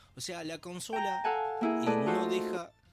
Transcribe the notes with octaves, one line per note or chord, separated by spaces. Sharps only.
G5 A#5
A4 F5 F#5 G#5 A5
A#3 E4 G#4
A3 G#4 A4 B4 D5 D#5
D#4 F4 F#4 A4 C5